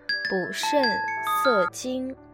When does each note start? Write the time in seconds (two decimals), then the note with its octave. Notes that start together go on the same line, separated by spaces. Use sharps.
0.09 G#6
0.25 A6
0.63 A5
0.84 G#6
1.08 C#7
1.27 D#6
1.45 F6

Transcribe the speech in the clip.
补肾涩精